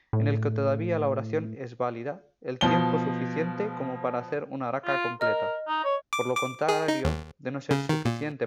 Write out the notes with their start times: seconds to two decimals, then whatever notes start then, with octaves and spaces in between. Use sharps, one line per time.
0.13 A2
2.61 B2 F3 G7
4.85 F4
5.21 A#4 D#5 F6
5.68 D#4
5.84 C#5
6.13 D6
6.37 D6
6.69 G#4
6.88 D#4
7.05 D#2
7.71 C#3
7.89 D#3
8.05 A#2